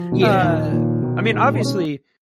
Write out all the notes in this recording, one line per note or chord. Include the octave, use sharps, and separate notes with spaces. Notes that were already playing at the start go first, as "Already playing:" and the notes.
Already playing: F3
D#2 B2
D#2 A#2
D#2 A#2
B2 D#3
A#2 G#3
A#2
B2
C#4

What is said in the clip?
uh, I mean, obviously,